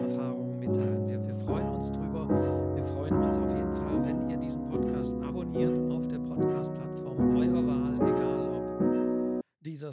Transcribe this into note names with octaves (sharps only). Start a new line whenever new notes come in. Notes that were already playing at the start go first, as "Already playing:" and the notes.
Already playing: B2 F#3 C#4 B4
G#2 F#3 C#4 F#4
C#2 C#3 G#3
F#2 C#3 F#3 D#4 B4
C#2 C#3 F#3 D#4
C#3 B3 D#4
C#2 B2 B3 F#4
D#3 F#3 B3 F#4 B4
D#3 F#3 D#4 F#4
C#2 B2 B3 F#4
F#3 D#4 G#4 C#5
F#3 B3 D#4